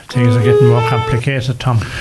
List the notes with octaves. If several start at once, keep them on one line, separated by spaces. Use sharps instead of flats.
B3
G#4
A4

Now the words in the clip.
things are getting more complicated, Tom.